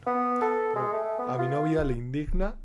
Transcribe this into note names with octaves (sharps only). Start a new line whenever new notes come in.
B3
A4
G#3
A3
B3
F4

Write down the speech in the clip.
no. Pero bueno, a mi novia le indigna